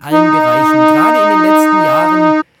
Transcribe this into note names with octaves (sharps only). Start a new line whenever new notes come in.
D#4